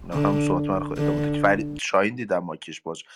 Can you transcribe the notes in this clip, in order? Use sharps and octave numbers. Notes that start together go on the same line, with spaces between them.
D3
D3